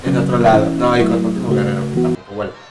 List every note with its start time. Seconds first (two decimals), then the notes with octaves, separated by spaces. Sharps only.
0.06 C#3 F#3 C#4
0.53 E3 C#4 E4
1.01 F#3 A3 E4
1.48 C#3 A3 F#4
1.95 E3 B3 F#4